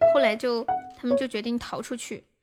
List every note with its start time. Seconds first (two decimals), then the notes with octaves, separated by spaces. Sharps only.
0.01 E5
0.68 F#5
1.11 C#5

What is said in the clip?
后来就他们就决定逃出去，